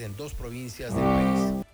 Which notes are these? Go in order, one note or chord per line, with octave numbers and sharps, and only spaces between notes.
C2 G4